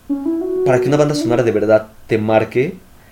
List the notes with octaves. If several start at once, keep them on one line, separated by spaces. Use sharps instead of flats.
C#4
E4
F#4
D4
D4
E4
F#4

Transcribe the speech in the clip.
para que una banda sonora de verdad te marque,